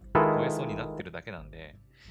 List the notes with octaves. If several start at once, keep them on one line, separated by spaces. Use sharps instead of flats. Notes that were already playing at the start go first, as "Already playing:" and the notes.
D#3 G#3 E4 F4 A4 B4